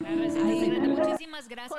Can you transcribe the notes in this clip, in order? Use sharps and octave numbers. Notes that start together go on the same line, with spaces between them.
E4
D4
E4
A3
F4
C#4
D#5